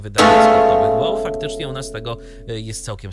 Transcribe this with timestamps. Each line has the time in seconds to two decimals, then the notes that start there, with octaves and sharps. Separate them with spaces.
0.18 B2 G#3 A3 C#4 F4